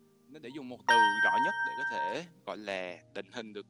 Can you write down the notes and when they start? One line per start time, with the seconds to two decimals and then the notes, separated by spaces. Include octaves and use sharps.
0.89 A#5 G6